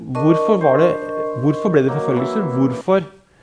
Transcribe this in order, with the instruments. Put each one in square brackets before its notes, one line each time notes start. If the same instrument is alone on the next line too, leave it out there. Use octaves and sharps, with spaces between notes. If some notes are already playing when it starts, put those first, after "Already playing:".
[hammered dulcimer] D4 [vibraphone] A#4 D#5 C#6
[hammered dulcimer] C5
F#3 A#3
E3 E5